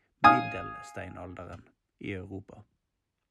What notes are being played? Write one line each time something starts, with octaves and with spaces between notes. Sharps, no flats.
F5 G#5 D#6